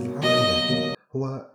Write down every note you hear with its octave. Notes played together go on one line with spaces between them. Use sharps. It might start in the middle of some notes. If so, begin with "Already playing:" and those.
Already playing: B2 F#3 A#3
B2 F#3 A#3 D#5
B2 F#3 A#3